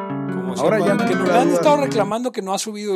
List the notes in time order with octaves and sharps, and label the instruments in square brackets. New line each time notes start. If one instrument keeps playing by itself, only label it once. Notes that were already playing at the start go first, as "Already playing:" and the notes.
Already playing: [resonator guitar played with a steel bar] G3 A3
[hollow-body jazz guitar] C#3
F#3
G2
D#3
[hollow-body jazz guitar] F2 [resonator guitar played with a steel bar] B3
[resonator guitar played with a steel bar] A#3
[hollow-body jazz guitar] C3
[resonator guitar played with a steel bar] A3
[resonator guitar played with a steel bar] G#3 [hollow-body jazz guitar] D4
[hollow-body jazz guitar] F3
E2
C#3